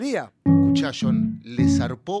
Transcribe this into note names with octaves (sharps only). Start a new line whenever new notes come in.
G2 E3 G3 C#4
G#2 D#3 F#3 A3
F#2 C#3 E3 A3 C#4